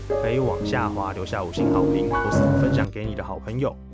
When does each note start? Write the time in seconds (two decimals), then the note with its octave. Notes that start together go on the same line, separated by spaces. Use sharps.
0.10 G#4 C#5 D5
0.60 G#2
1.57 D3 A#3 C#4 D#4 F4 A#4
2.11 G#5 B5 C#6 F#6
2.32 G1 C#2 C#3 G#3 C#5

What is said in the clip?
可以往下滑留下五星好评，或是分享给你的好朋友。